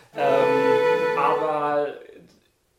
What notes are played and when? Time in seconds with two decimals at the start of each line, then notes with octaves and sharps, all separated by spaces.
0.19 A4 B4